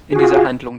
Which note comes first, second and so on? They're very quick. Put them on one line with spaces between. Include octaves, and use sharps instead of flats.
G#4 F#4 F4